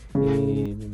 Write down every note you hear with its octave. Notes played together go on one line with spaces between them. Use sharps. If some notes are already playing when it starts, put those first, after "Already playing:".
C#3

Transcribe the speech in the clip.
eh,